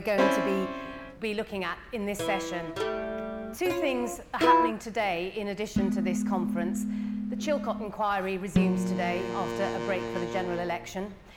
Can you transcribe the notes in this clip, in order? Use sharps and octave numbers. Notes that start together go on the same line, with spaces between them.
C4 C#4 E4 C5 D5 B5
E3
G3 A3
C#4 F4
E4 F4 B4
G#3 A3 B3
A#2 F#3